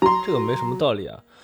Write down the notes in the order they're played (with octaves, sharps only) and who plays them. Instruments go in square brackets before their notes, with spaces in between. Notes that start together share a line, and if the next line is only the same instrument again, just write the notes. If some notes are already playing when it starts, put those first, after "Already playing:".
[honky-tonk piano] F#3 [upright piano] A#5 C6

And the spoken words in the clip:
这个没什么道理啊，